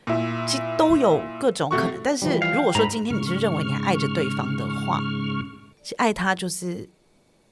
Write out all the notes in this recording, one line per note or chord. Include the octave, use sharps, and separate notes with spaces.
A#2 E4
C3 A3 F#4 C#6
E3 F3 G3
F5
F#5 G5
G#2 A#5 B5
G#2 C#3 C#6 F6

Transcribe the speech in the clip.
其实都有各种可能。但是如果说今天你是认为你还爱着对方的话，其实爱他就是